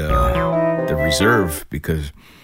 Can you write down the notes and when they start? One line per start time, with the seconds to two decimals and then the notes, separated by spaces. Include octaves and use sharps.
0.09 A#1 F#3 D#6
0.35 E3 C6
0.52 D#4 E4
0.78 C3
0.96 E5
1.20 D4 G4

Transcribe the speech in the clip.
Uh, the reserve because